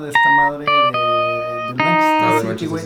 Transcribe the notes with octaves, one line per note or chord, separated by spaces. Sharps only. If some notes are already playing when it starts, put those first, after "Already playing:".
A#5
D5
D#5
D#4